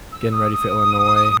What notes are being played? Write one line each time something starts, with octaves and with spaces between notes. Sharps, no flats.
E6
D#6
D#6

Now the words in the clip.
getting ready for Illinois.